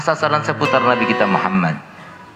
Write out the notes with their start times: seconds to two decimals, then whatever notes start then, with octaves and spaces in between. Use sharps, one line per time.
0.19 A2
0.65 B3 C5
0.94 F#4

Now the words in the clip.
sasaran seputar Nabi kita Muhammad.